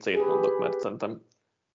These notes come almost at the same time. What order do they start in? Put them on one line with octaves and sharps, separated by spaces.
G#4 G4 B4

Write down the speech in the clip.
C-t mondok, mert szerintem